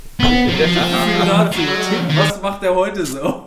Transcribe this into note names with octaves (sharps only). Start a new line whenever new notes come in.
B3
F3
F#3
F3
F3
F#3
D#3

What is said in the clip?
So viel dazu. Tim, was macht er heute so?